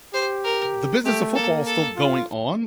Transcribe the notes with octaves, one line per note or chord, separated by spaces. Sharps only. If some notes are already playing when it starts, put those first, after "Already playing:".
G4 C5
A#4
A3 G4
A#3 A4
A4
F4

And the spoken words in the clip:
the business of football is still going on.